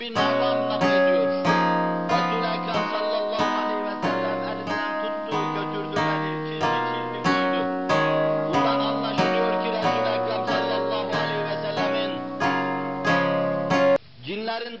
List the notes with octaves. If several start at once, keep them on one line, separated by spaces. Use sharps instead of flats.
B2 G#3 C#4 F#4
F#3 C#4 G#4
F3 A#3 D#4 G#4
F3 B3 F4
G#3 D#4 F#4
G#3 B3 D#4
A#2 F#3 C#4 F4
G#3 D#4 G#4
D#3 G#3 B3
D#3 A#3 D#4
B2 A#3 F4
F#3 C#4 F#4
D#3 G#3 C#4 G#4
C#3 G#3 B3
F#3 A#3 D#4 F#4
A#2 F#3 B3 F#4
A#2 F#3 A#3 C#4
D#3 A#3 D#4 G#4
B2 F#3 C#4 F#4
C#3 F#3 A#3 F4 G#4
C#3 F3 G#3 C#4 G#4
F#3 C#4 F4